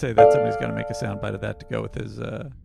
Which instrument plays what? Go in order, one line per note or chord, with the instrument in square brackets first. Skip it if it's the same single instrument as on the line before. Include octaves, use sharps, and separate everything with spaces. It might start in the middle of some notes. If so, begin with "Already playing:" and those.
[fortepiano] A4 D5 F5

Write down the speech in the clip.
say that somebody's got to make a soundbite of that to go with his uh,